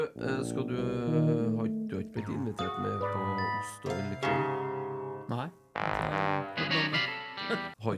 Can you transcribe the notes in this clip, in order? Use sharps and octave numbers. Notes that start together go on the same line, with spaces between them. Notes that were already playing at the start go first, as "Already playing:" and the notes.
A#1
C2
D#3
A3
G#2 A#5
F#4 G#4 F5 D#6
G#2 B4 D5 B5
A6
C3 F5
G#2 C#3 G4 A#5
G#1
G2
E2 G2 F3 B3 G#4 B4
F#3 G3 C#4 C#5 D5 A#5
C3 D5 F5 B5
A4
E2 G3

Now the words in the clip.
eh, skal du har, du ikke blitt invitert med på ost og ølkveld? Nei, jeg har ikke hørt noe om det. Har